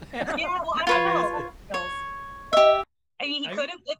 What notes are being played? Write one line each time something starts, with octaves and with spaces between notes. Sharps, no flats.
F4 B4 C#5
C#5
G4 D#5 E5